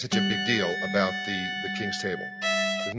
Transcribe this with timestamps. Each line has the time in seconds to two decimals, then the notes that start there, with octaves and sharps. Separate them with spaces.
0.13 G3 F#5 A6
2.42 E5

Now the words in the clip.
such a big deal about the, the king's table? Isn't